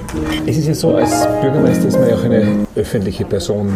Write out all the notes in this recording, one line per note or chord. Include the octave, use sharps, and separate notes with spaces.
D#2 D#3 A#3 D#4
A#2 A#3 D#4
G#5
F5
D#5
G#2 F3 C4 D#4 A#4
C5
A#4
G#2 G#3 D#4 C5